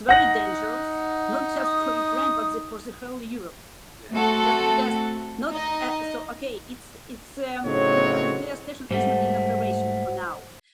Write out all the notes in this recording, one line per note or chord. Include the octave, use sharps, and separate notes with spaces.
D#4 F#5 A#6 F#7
D#6
A3 C4 F#4 A4
D#4 D#5
A2 C#3 F#3 C4 D#4 C#5
G#2 G3 A3 C5 F#5